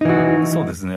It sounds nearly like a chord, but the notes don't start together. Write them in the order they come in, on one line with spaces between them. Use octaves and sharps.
D#4 E3 F#4